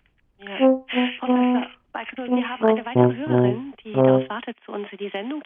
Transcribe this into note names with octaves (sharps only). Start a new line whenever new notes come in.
C4
B3
B3
B3
A3
B2
B2
C3